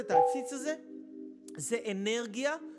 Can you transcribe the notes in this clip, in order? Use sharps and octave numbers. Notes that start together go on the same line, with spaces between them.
B4 G5 G#5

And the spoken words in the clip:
את העציץ הזה? זה אנרגיה